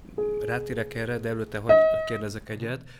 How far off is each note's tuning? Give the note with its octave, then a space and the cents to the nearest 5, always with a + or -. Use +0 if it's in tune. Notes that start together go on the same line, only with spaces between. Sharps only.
G#4 +15
D#5 +35